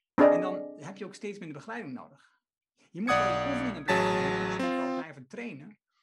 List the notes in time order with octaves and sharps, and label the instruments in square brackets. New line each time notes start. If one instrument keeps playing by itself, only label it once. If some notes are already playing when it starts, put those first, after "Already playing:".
[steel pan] C4 D4 G#4 D5 D#5
[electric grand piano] B1 D5 F#5 D#6 G#6 C#7
A1 F#3 G#4 A5 A6 B6
C4 F4